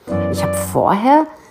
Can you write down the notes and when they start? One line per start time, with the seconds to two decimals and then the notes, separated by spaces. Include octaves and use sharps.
0.07 F#2 E3 B3 D5
0.36 D5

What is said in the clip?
Ich habe vorher